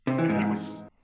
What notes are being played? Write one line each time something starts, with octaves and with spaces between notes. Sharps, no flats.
C3
E3
G#2